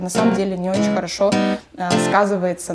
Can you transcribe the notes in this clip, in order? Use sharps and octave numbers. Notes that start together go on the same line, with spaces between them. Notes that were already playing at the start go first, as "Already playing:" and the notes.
D2 C3 D#3 F#3 A#3
F#2 C#3 E3 G#3
G3 B3 D#4
C3 F3 A3 D4